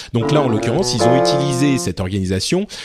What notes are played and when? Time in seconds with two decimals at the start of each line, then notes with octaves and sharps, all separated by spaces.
0.21 D3 A#3 C#4 E4 A4
0.34 C#3
0.47 B2
0.55 A2
0.60 A#2
0.79 B2
0.99 F3 E4 A4 D5 F5 G#5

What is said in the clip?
Donc là en l'occurrence, ils ont utilisé cette organisation